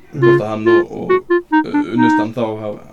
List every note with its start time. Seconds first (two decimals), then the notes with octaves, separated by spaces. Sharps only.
0.22 F4
0.66 F4
1.09 F#4
1.30 F4
1.52 D#4
1.74 D4
1.95 D#4